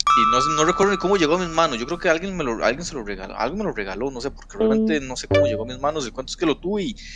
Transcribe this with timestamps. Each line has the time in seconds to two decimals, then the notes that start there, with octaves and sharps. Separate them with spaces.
0.07 D6 E6
4.60 A3
5.31 G2 D5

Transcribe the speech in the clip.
no, no recuerdo ni cómo llegó a mis manos. Yo creo que alguien, me lo, alguien se lo regaló, alguien me lo regaló, no sé, porque realmente no sé cómo llegó a mis manos. El cuento es que lo tuve y